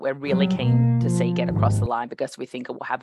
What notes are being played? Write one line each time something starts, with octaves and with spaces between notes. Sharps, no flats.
F#3 G3
B2 A#3
F3
G#1 D#2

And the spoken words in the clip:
we're really keen to see get across the line because we think it will have